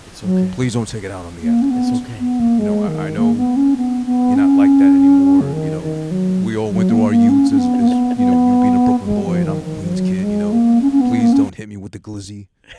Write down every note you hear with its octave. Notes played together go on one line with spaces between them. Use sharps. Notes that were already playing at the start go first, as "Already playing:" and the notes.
F#3
A#3
C#4
B3
B3
A#3
G#3
D#3
A#3
B3
C#4
B3
B3
C#4
C#3
D#3
D#3
F#3
F#3
A#3
A#3
C#4
C#4
B3
A#3
B3
B3
G#3
F3
D#3
D#3
F3
F#3
F#3
G#3
A#3
C#4
C#4
B3
A#3
C#4